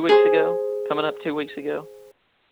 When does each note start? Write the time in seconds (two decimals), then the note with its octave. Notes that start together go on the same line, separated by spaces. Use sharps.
0.09 G#4 C5